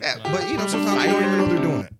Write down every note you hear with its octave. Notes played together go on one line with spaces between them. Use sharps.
G4
G4
G3
D4
G4
G4
C5
D4
C3